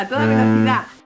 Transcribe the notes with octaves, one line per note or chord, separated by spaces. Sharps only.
A2